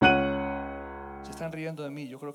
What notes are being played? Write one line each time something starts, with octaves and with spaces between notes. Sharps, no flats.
C#2 C#4 F#5 F#6 D#7 F#7